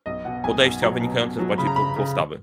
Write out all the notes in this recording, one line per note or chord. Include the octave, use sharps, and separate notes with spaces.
B1 D#5
B2 F#5
B1 G#5
B1
F#3 A#5
B2
B2
F#3
C#3 B5
A#5
C#3 B5
C#3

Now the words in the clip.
podejścia wynikające z bardziej postawy.